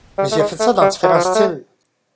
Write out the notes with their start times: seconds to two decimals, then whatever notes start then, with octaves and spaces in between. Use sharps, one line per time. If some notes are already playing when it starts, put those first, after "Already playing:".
0.19 G3
0.32 A3
0.39 G#3
0.60 A3
0.82 G3
1.04 F#3
1.15 F3
1.25 F#3
1.35 A3